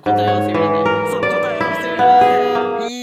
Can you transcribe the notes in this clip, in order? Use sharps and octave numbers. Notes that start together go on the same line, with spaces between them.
G#2
C#5
E3
A#4
D5
E4
B3
G#4
A#3